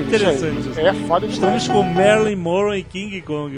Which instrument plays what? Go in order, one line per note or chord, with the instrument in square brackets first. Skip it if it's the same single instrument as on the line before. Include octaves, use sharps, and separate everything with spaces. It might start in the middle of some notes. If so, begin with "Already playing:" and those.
Already playing: [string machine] E3 A3 C#4 F#4 A4
B2 G#3 D4 A4
[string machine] C#3 E3 B3 [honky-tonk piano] F#4
[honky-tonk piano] F#4
F#4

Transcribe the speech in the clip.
interessante isso. É foda demais. Estamos com Marilyn Monroe e King Kong.